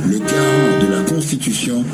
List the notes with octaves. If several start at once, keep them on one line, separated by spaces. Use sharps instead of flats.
D#4 G4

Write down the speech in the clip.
le garant de la Constitution